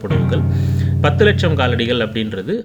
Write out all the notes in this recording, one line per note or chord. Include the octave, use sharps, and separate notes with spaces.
F#2 C3 D#3